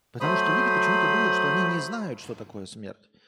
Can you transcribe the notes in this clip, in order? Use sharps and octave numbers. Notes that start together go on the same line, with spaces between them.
F#3 A3 C5 B5 D#6